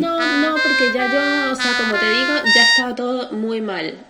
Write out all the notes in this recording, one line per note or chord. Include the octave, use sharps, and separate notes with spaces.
B3
C5
G4
B3
F4
A#5